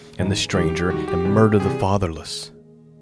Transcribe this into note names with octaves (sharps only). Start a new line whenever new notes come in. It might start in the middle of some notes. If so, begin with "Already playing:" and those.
G#2 E3 G#3 B3 D#4
D#2 D#3 G3 G4
G4
D#2 D#3 G3 F#4
G4
C2 C3 E3 G3
C3 E3 G3 G#4